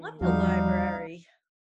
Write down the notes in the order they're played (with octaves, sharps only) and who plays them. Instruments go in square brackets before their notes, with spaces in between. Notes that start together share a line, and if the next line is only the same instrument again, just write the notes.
[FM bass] E2 [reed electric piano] F3 F#4 [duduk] G3 [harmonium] D#4 F5